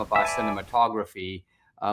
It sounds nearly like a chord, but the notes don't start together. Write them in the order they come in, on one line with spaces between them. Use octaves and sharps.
E5 B4 A5 G#5 D5